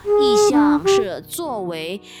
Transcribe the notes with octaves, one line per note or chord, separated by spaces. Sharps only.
G#4
D4
G4